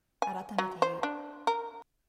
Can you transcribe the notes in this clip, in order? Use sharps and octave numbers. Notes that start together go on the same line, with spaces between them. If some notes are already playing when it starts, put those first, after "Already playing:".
G#5
F#3
C5
D4
A#4